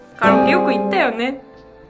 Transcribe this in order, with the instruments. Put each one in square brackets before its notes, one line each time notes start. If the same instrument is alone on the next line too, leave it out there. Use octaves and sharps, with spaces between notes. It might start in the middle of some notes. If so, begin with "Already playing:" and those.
[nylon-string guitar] G3 C4 G#4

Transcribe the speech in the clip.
カラオケよく行ったよね。